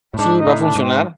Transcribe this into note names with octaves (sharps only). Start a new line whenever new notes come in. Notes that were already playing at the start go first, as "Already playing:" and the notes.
A2
G#2 D4
D#4
A2
D4
G#2
C4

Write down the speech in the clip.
sí, va a funcionar.